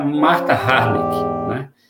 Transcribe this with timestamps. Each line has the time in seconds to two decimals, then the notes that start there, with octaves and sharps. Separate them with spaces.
0.12 F3 C4 C#4
0.56 E2 G#2 G4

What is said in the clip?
Marta Harnick, né?